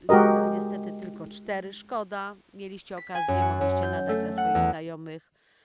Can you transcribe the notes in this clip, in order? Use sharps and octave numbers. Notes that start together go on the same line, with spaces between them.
G#3 F#4 G4 A#4 D#5
B6
G#5
F#2
F#4
F#2
G6
A3
F#5
E2